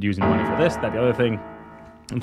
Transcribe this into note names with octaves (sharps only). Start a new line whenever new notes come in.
A1 D#2 A2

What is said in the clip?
using money for this, that, the other thing. And